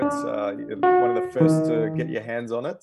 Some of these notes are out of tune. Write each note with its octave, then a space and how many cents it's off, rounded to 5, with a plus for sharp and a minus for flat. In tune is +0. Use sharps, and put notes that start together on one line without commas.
D4 -30
F#4 -30
D#3 +30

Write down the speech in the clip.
It's uh, one of the first to get your hands on it.